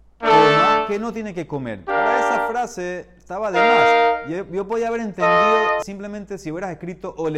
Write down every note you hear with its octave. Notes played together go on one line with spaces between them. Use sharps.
A3 D4 A4
D4 G4 A#4 F5
D#4 A#4 F5
F4 A4 D#5